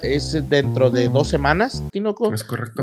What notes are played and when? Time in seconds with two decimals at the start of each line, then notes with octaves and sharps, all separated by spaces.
0.03 C2
0.64 A#2
0.93 C4
1.06 B2
1.24 C#2
1.74 D2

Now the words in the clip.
Es dentro de dos semanas, Tinoco Es correcto.